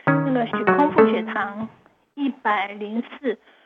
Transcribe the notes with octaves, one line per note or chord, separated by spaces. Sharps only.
D#3 C#4
G#3
F#3 F#4
G#3 A3 A4